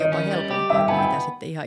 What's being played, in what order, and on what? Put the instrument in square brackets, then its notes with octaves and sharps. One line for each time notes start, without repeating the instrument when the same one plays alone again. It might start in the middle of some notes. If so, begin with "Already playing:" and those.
Already playing: [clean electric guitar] D#3 [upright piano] A#4 C#5 D#5
[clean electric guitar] C#4
G3
G4
[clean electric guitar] G2 [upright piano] E5
[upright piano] G5
[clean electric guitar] B3 [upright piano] G#5
[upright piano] G5